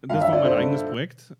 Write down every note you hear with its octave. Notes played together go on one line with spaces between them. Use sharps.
G2 F5
E5
D3 D5
C5
G2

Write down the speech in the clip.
Das war mein eigenes Projekt.